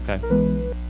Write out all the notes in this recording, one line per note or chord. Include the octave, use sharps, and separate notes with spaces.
A#4
E3 G#3 B3 B4